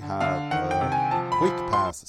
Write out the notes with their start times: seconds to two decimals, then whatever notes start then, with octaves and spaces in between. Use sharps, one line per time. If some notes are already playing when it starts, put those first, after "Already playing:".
Already playing: D3
0.21 D3 F5
0.51 D#3 F#5
0.71 G5
0.81 C3
0.92 G#5
1.11 F3 A5
1.32 B5
1.42 F3
1.73 C6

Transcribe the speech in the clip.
have a quick pass